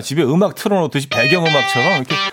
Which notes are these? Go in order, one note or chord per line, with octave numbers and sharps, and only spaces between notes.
D#5
G4
G4 D5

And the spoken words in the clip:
집에 음악 틀어놓듯이 배경음악처럼 이렇게